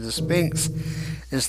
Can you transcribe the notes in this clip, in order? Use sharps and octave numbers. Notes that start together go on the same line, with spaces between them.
A2 C3 D#3 E3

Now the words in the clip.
the Sphinx is